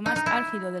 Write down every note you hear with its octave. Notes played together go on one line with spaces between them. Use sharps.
D#4
D#4
E4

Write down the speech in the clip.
más álgido de